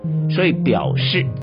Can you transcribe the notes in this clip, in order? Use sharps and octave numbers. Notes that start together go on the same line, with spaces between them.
E3
D#3
E3
F3
C#3
C3
A#2